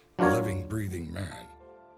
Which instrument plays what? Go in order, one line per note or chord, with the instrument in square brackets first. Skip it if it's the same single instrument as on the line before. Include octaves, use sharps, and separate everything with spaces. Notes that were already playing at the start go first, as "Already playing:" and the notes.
[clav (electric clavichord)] F#3 D4 F4 A#4 C#5